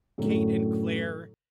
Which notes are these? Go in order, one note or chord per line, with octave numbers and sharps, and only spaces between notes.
F#2 A2 D3 A3